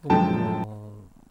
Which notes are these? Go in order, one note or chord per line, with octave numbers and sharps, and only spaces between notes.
F#2 D3 F3 G#3 G5 A5